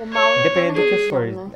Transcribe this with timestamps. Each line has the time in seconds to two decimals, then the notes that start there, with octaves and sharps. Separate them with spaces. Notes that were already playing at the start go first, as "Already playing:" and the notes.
0.14 C#5
0.76 G#4